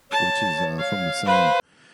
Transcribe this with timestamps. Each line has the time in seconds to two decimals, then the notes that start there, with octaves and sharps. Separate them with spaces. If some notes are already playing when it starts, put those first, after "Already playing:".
0.11 C#5 A5
0.79 F5
1.26 B4 C5 F5